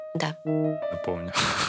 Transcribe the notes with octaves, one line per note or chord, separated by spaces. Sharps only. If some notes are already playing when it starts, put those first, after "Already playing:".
Already playing: D#5
D#3 E5
D#5
D5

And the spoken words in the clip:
Да. Напомню.